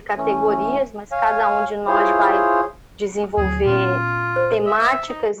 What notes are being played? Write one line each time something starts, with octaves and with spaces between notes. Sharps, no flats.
E3 A3 C#4
C#5 F5 G#5
E4 F4 G#4 C5 C#5
D2 F#3 G#4
A#2 B3 C#4 F4
C5
E5
D#4